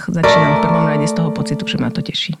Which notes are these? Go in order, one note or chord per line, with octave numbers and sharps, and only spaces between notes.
A3 A#4 D5